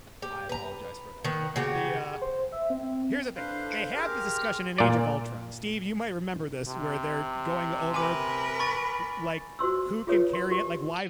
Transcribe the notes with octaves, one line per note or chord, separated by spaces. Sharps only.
G4
B4 A#5
D#3 B3
C#3 F#4 G4
C5
E5
C4
D4 E4 A4 B4 C5 F5
G4 G#4 A#4 G5 C6 D6 F6
A#2 D5
C3
A#4 B4 G#5 D6
B5 C#6 A6
F#4 C5 C6 E6
F4 G#4 B4 C#5 D#6
A#4 C6
G4 A#4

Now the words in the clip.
I apologize for that. The uh, here's the thing: they have this discussion in Age of Ultron. Steve, you might remember this, where they're going over like who can carry it, like why